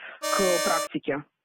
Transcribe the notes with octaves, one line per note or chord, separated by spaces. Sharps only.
D#4 D5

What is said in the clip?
к практике.